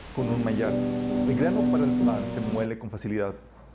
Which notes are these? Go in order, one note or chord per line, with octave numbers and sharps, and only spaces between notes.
E2 B2 G3 B3 D4
E2 B2 G3 B3 D4
E2 B2 G3 B3 D4
E2 B2 G3 B3 D4
A#2 F#3 A#3
A#2 F#3 A#3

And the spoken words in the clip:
con un mayal. El grano para el pan se muele con facilidad,